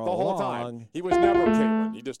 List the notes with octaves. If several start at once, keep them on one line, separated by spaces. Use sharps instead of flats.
F4
F4
F4
A3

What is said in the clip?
all the whole along. time. He was never Caitlyn. He just